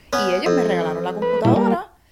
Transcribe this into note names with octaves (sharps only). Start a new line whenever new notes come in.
B3 C#4
F2
B4
A#2 G3 E4
G3 A#3